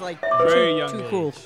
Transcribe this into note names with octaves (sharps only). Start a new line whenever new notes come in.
E5
D6
B4